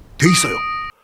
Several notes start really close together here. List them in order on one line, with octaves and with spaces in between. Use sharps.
A#6 D#6 D7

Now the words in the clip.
돼 있어요.